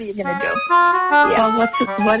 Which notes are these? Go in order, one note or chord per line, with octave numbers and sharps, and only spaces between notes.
C#4
C#5
D#6
F4
F#4
D4
G#4
A4
F5
C#6
G3
G#5